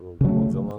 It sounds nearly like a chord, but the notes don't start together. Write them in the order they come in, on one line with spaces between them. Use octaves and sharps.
C#3 F#3 A3